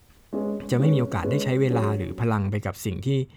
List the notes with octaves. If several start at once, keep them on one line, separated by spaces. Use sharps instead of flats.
G#3 C#4 G#4 B4
G#3 C#4 G#4 B4
G#3 C#4 G#4 B4
F#3 C#4 G#4